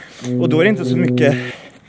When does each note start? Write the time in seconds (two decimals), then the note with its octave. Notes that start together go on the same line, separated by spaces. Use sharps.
0.23 B2
0.52 C3
0.82 B2